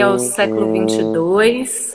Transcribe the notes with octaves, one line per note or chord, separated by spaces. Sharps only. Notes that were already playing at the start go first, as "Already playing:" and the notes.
Already playing: B2
A2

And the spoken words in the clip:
é o século 22,